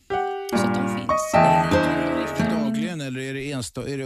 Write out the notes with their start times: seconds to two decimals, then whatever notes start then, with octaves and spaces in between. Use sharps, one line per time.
0.10 G4 F#5
0.52 G2 A#2
1.09 D#5 C#6
1.34 E2 D#5 E5 G5 A5
1.71 D4 E4 C5
2.39 A3